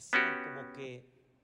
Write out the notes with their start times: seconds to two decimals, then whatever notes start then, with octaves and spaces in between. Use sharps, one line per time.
0.13 B3 C#4 F#4 G4